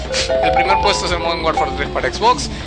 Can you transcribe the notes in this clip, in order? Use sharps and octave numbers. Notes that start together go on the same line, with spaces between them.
C5
C5 E5
C5 F#5
G5
F#4 A5
C5 B5
F#4
C5 B5
F#4
C5 G5
F#4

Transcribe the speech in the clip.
El primer puesto es el Modern Warfare 3 para Xbox.